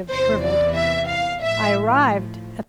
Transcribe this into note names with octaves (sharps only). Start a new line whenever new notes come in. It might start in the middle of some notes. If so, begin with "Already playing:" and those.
E2 C3 E3 C5
D5
E5
F5
A2 F3 E5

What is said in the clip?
of shriveled, I arrived at